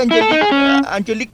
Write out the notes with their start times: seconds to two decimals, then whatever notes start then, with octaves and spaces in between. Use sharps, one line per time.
0.11 E4
0.21 A4
0.31 D#4
0.41 G#4
0.52 C#4